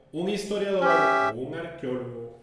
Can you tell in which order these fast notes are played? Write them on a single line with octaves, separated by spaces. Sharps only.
C#4 G4 E5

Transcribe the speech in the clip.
un historiador o un arqueólogo